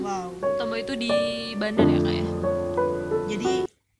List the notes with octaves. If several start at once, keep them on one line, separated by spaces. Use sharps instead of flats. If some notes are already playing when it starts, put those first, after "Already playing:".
Already playing: F#4
C#5
D5
F2 D3 F3 A3 D4
C#5
B4
A4
F#4